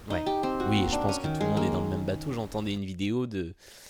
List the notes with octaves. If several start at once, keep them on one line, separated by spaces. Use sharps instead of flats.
D#4
G4
C4
F#4
A#3
D4
C#4
D#3
G#3
A#3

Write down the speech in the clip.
Ouais. Oui, je pense que tout le monde est dans le même bateau. J'entendais une vidéo de